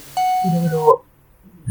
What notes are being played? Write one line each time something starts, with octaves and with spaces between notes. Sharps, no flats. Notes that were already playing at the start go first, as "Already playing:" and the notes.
F#5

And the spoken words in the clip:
いろいろ